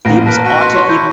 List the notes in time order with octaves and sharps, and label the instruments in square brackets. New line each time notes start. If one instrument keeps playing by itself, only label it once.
[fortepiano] A1 A#2 [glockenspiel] A#6 D7
[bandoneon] A#4 B4 [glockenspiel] A5 B6 D7
[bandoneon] B2 F#4 [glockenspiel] D#7
[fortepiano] C6
[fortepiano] C#5 [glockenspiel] C6 C#6
[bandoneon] E4 [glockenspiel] G6